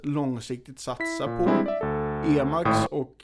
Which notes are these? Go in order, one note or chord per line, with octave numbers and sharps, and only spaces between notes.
E4 B6
A#2
G3 G#3 C4 D4 E4 G#4
D5 E5
D2 A4
G#1 A2 G5 D#6